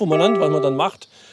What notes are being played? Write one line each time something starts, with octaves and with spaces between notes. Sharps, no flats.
G4 E5